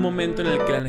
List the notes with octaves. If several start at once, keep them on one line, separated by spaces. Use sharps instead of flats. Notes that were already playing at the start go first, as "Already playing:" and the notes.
Already playing: B2
A3
F#3 B4
D5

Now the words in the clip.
momento en el que la